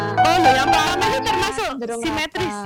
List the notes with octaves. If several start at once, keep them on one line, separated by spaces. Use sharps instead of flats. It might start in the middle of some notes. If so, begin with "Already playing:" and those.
Already playing: A2 E3
F#5
G5
G5
G#5
A5
A5